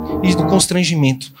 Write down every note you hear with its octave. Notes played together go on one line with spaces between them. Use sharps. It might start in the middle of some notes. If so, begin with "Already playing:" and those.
Already playing: D#2
F1
F1
D#3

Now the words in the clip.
e do constrangimento.